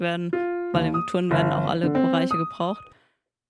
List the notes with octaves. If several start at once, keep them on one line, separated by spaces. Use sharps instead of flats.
F4
D#2
D#6
G1
D3
C4
D#6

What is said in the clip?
werden, weil im Turnen werden auch alle Bereiche gebraucht.